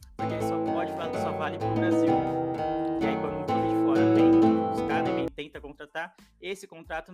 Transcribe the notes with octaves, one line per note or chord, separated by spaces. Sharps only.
A2 E3 C4
D#4
A3 C4
F#2 D#3
B3
G2 D#3 F#3 A3
A2 E3 A3 C4
B3 D#4
B3 D#4
E2 C3 D#3 G3 B3
E2 D#3
F#2 D#3 F#3 A3
A2 E3 A3 C4
A2 E3 F#3 A3
A3
G3 B3
B3
G2 E3 A3 C4
B3
E2 B2 A3 C4
F#3